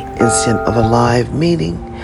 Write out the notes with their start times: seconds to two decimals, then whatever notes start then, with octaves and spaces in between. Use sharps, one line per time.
0.20 A4 E5 G5 D#6 F6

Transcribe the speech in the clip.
instead of a live meeting